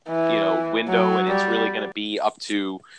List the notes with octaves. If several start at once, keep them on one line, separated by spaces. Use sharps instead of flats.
E3
F#3
G3